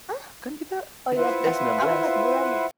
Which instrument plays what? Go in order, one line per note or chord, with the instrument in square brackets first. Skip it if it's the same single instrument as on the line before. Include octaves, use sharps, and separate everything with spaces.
[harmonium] E4 F4 B4 C5 E5 F#5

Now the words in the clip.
Kan kita Oh iya, eh, empat- 19. aku 4 bulan ya?